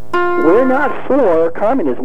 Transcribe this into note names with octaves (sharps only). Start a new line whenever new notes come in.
F4